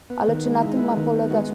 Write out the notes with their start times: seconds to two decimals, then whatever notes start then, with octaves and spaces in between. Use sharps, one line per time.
0.10 B3
0.28 D#3
0.46 G#3
0.62 G#3 E4
0.69 D#4
0.77 B3 E4
0.97 D#3
1.14 B3
1.30 G#3 F#4